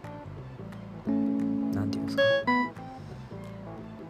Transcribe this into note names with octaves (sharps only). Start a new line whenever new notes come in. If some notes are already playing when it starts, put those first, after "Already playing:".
A3 C#4
C#5
B3 B5